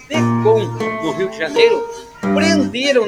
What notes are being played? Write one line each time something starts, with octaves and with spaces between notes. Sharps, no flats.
A#2
A3
A#4
G2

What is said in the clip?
DECOM, no Rio de Janeiro, prenderam